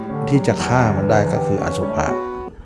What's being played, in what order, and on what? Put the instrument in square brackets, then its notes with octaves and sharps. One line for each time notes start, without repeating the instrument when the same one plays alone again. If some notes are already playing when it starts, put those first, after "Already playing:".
Already playing: [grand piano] A2 G3
[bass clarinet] D3 [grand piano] C#4
[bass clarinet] F#3 [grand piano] G3
[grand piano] E2 [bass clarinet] F#3
[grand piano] D3
[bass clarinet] E3
[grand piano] D3
[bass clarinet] F#3
[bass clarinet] E3 [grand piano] G4
[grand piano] C#4
[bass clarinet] E3
[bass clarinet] G3 [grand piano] C#4
[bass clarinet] A3
[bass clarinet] B3 [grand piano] F#4